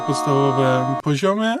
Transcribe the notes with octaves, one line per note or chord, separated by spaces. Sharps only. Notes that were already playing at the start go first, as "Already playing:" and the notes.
Already playing: A#3 D#4 F#4 D#6